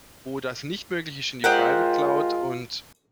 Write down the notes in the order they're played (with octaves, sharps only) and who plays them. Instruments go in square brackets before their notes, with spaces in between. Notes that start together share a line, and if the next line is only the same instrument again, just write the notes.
[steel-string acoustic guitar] G#3 A#4 [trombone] F4 [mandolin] G4 C5 F#5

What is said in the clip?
Wo das nicht möglich ist, in die Private Cloud und